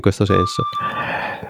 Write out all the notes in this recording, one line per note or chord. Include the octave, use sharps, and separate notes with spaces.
D6